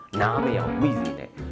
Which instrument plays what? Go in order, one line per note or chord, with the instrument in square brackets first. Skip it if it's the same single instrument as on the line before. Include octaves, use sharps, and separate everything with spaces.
[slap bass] A#2 [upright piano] G#4
[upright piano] A#4
[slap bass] A#3 C#4 [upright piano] B4
[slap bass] A#2
A#3 C#4
[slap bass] A#2 [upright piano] C#5
[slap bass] A#3 C#4